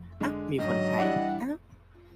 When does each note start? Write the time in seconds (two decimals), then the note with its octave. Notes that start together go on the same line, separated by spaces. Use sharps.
0.20 D3 G#3
0.58 G#2 D3 D#3 F#3 D#5
0.99 E3 G3 D4 E4 F#5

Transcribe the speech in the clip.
อะมีคนไทยอะ